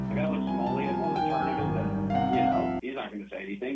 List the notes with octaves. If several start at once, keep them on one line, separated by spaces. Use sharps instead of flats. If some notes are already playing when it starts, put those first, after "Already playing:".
Already playing: C2 G3
C2
C3
F3 G#5
C3 A5
F3 G#5
D#3 G#5
G5
D#3
G#5
F#2
G#1
G3
D#3
F5
C3 F#5
C3 F5
F3 E5